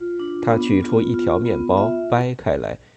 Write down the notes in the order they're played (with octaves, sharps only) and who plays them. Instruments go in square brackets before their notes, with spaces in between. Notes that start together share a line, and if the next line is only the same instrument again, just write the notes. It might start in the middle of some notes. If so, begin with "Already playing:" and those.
Already playing: [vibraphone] F4
D4
B3
F4
F4
B3
F4 E5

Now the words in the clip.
他取出一条面包，掰开来，